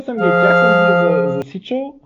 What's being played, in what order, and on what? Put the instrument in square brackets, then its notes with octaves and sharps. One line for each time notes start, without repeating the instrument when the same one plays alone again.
[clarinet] F3 [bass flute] G#4 [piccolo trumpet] F5